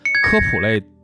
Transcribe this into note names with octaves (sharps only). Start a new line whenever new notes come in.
C#7
G#6
A#6